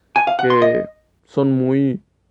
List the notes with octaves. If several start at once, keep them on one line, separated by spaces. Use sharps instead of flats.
G#5
F5
F#5
C6
D#5